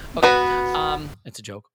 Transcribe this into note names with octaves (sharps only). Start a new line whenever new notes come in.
B3 F#4 B4